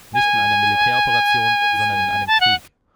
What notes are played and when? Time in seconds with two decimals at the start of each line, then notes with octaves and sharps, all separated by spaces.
0.14 G#5
2.27 A5
2.41 F#5